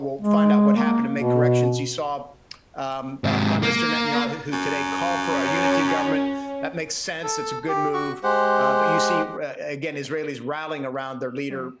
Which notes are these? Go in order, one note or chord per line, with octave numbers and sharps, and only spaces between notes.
G#3
A#3
B2
G#2 C3
A#3
F#2
C#4
A4
G4
F#4 C#6
G#3 G4 C5 F#5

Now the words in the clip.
We'll find out what happened and make corrections. You saw um, uh, Prime Minister Netanyahu, who today called for a unity government. That makes sense. It's a good move. Uh, but you see, uh, again, Israelis rallying around their leader mm.